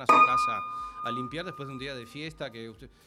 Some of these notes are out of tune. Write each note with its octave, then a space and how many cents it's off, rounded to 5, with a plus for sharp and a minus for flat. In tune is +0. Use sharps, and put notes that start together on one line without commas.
D#6 -35